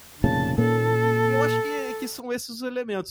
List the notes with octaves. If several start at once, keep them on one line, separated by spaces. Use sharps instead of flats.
F1 A#2 C#3 A5
A#2 A#3 C#4 A4